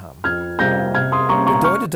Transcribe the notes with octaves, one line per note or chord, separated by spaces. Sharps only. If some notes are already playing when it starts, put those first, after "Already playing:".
F2 F6 G#6
C3 G3 C4 G6 A#6
C3 F6 G#6
C6 D#6
G3 A#3 C#4 A#5 C#6
A#5 C#6
C#6 F6